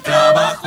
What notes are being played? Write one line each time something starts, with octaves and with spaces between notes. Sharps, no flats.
D#5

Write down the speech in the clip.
trabajo